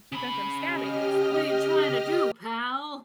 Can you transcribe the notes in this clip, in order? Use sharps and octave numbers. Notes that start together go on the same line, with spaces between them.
C#3 B5
G4 D#5 F6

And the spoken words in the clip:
keep him from stabbing himself. what are you trying to do, pal?